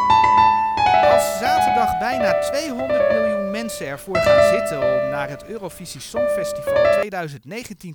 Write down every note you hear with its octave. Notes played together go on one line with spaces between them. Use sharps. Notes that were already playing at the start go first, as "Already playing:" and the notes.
Already playing: B5 C#6
A5
B5
A5
G#5
F#5
E5
D5
E5
F#5
G#5
F#5
E5
D5
E5
E5
D5
C#5
D5
E5
D5
E5
D5
D5
C#5
D5
E5